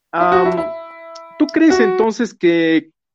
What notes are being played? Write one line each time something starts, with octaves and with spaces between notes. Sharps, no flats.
E4
F#4
E4
E4
F#4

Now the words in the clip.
¿tú crees entonces que